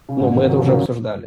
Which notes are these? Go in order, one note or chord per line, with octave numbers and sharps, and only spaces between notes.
C#3
G#2 C3
C3 D#3
D#3 F#3
C#3 F3
D#3 F#3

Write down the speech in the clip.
Ну, мы это уже обсуждали.